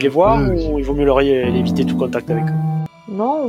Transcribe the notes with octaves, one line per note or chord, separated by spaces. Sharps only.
G1
F2 F3 A3 B3 D4
D#3 E3 G5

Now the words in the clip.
les voir ou il vaut mieux leur y- éviter tout contact avec eux? Non,